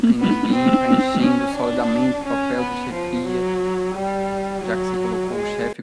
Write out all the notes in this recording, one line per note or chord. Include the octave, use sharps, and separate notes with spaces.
B3
C4
C#4
D4
C#4
B3
F3
F#3
G3
F#3
G#3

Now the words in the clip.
tem ninguém preenchendo solidamente papel de chefia, já que você colocou o chefe